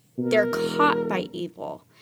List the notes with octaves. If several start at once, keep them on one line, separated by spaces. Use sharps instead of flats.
B2 A#4
E1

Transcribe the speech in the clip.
they're caught by Abel.